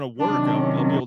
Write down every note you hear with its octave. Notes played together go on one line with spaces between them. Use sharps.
C3 D#3 F#3 D4
C#4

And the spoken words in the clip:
to work. I'll, I'll be able